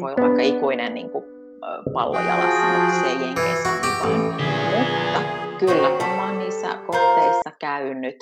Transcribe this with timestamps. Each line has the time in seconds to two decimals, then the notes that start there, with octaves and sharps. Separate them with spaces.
0.17 B3 D4
2.13 F3 F#4 G#4 G5
3.37 E3
3.65 F#4
3.83 G4
4.03 A1
4.39 A#2 D3 F3 B3 G#4 E5
5.67 D#3 C4 C#4 F#4
6.00 G3 A4
6.92 F4 A#4 C5